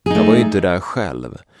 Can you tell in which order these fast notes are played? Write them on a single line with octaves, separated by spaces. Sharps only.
G#4 D#4 A3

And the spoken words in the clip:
Jag var ju inte där själv.